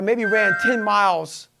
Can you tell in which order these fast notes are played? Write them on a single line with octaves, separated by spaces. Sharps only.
G6 E6 F5 D#5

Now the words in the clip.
maybe ran 10 miles